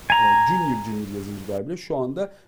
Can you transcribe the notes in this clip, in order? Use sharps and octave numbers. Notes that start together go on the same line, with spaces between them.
G#5 A#5